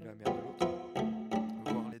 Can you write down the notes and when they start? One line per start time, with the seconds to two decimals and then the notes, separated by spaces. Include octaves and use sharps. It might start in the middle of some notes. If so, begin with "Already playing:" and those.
Already playing: E3
0.26 C3 G3 B3 F4
0.61 F3 B3 F4 B4 E5
0.96 C2 B2 A3
1.32 A2 G3 D4
1.66 D3 A3 E4